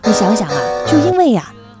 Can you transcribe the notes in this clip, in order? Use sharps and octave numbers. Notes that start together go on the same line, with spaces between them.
G#3 B3 D4 D#4 G4 A#4
F2 B3 F#4 D5 A#5
A2 G3 B3 D4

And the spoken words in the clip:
你想想啊，就因为呀、